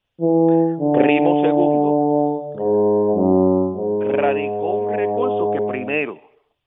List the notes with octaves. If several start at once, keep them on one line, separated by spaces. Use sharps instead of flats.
E3
D3
G#2
F#2
G#2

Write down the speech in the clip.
primo segundo, radicó un recurso que primero